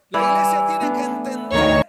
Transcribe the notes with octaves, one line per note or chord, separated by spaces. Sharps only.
E3 G3 D5
A3 B3 D4
D2 D#3 C#5